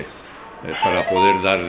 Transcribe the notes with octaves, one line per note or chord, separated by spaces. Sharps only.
A5
C#5
D#5
E5
A#5